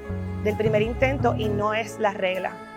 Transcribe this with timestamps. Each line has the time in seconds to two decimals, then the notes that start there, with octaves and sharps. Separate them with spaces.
0.10 F#2
0.65 B2 D#3 A3
0.85 C2
1.01 C2 A#2
1.18 D2 A2 G#3 B3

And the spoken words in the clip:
del primer intento y no es la regla.